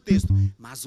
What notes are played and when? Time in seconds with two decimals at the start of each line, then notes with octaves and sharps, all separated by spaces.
0.10 G3
0.17 F#2
0.23 F2
0.30 G2